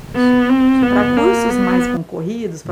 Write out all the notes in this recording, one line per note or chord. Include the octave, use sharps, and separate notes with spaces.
B3
C4
B3
A#3
B3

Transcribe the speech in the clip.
Para verdade. cursos mais concorridos, Uhum.